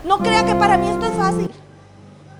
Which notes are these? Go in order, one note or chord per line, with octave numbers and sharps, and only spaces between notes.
C2 G3 F4 C5
F3 A4